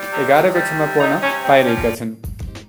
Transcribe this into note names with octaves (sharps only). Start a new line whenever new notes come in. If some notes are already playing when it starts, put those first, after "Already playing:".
Already playing: G3
C3
C3
G3
C3
C3 D#4
C3 C#4
G3 C4
F3 C#4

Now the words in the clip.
एघार कक्षामा पढ्न पाइरहेका छन्।